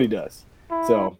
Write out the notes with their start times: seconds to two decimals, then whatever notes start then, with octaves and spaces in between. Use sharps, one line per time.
0.71 E4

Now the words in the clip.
he does. So